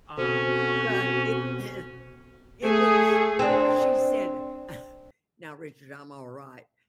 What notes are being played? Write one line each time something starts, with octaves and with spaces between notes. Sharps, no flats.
B2 C4 C#4 F#4 A4 C5
A3 G#4
C4 D4